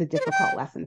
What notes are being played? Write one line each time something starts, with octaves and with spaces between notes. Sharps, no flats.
D5
C5
A#4
G5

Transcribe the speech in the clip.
a difficult lesson